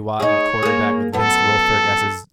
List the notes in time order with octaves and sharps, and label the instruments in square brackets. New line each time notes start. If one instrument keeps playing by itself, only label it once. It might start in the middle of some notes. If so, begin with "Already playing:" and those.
[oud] D#4 G#4 [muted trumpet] C#5
[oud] A#3 G#4
[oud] F#2 B3 [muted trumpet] A4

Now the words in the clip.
Watt at quarterback with Vince Wilfork as his